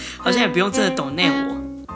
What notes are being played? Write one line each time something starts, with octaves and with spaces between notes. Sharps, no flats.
B3
C4
C#4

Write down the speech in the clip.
好像也不用真的抖内我。